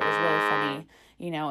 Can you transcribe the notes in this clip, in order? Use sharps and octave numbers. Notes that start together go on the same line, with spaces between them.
G#2